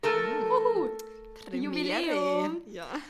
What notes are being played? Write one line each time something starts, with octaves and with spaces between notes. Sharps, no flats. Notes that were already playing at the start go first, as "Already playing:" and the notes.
A3 A4 A#4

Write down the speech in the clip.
Mm. Uhu, Jubiläum. Ja.